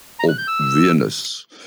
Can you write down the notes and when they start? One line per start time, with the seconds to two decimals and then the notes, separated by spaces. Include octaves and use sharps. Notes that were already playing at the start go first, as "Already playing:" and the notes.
0.19 A#5
0.29 F#6
0.38 G6
0.48 E6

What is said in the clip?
op Venus.